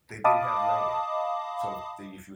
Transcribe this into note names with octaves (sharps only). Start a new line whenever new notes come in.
D#5 F5 A5 B5 D6 D#6